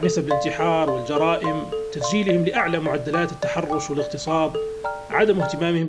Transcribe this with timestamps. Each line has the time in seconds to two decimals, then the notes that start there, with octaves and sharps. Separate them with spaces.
0.03 A4
0.31 D5 F5 C6
0.59 A4
0.88 D5 F5 C6
1.16 A4
1.44 D5 F5 C6
1.72 A4
2.01 D5 F5 C6
2.29 D5
2.57 G5 D6
2.86 D5
3.14 G5 D6
3.43 D5
3.70 G5 D6
3.99 D5
4.27 G5 D6
4.55 A4
4.84 D5 G5 A#5 F6
5.12 A4
5.40 D5 G5 A#5 F6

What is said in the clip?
نسب الانتحار والجرائم تسجيلهم لأعلى معدلات التحرش والاغتصاب عدم اهتمامهم